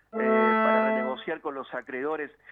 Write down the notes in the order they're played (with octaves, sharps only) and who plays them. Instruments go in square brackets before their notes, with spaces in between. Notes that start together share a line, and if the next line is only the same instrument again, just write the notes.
[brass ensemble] A3 E5